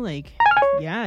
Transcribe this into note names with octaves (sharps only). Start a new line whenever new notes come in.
A#5
G#5
F6
G#5
C#5